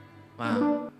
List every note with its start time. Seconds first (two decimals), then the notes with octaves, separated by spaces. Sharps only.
0.45 D4
0.50 A#3
0.55 B3
0.61 D4